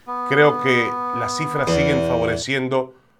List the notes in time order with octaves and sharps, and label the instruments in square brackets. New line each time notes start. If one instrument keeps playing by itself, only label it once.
[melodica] B3
[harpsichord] E2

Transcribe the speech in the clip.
creo que las cifras siguen favoreciendo